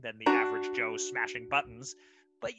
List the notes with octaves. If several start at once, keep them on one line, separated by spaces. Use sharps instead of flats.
D4 F#4 A#5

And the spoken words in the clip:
than the average Joe smashing buttons. But